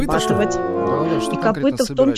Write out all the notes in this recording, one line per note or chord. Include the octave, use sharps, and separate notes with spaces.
A3 F#4
A#2
F3
F#2
G#3 F4
F#4
A2 F4
A3
C#4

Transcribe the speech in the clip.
что обрабатывать. Да, да, что И копыта в том собирать?